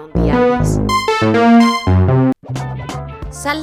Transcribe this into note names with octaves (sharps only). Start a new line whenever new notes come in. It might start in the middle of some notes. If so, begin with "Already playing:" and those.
A#1
B3
G#1
C6
A4
A2
A#3
C6
F#2
C3